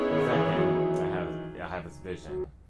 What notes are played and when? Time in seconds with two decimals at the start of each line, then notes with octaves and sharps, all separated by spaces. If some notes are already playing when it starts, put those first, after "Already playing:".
Already playing: B3 C#4 D#4 E4 G#4 C#5
0.11 D#3
0.32 E3
0.54 F#3
2.28 F#3